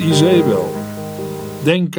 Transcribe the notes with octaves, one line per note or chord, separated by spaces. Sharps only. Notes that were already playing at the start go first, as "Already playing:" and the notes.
Already playing: G#2
D#3 G3
D#3 G#3
G#2
G#2
D#3
D#3 G3
G#2